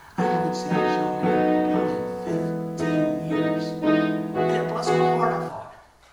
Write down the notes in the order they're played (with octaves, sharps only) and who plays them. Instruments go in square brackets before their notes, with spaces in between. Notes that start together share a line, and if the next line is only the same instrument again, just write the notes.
[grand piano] F#3 B3 F#4 A4
[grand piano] F#3 B3 F#4 A4 [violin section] D#4
[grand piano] F#3 B3 F#4 A4 [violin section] D#4
[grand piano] F#3 B3 F#4 A4
E3 G#3 B3 E4 A4
[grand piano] E3 G#3 B3 E4 A4 [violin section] D#4
[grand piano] E3 G#3 B3 E4 A4 [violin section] D#4
[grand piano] E3 G#3 B3 E4 A4 [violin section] D#4
[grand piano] E3 B3 E4 G#4 [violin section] F#4
[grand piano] E3 B3 E4 G#4 [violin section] F#4